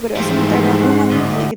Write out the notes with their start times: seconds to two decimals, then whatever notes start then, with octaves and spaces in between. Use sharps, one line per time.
0.17 G#2 E3 F3 A3 G4 C5
0.81 F#5 C6 C#6
1.12 D2 A2 D#4 D5